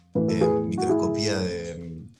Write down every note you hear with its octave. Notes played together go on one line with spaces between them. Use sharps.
A2 E3 B4
A4
G#4 B4
F#4
E4 G#4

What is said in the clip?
eh, microscopía de